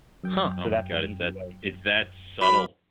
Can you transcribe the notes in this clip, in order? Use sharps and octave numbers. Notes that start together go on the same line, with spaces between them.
F#2 G5
F#3 B5 D6 F6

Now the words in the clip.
Huh. Oh so my that's God, an it's easy that way. it's that subtle.